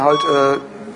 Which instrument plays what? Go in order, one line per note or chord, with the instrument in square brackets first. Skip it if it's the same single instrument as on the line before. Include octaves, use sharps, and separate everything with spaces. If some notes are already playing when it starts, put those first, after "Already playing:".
[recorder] C#6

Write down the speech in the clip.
halt äh,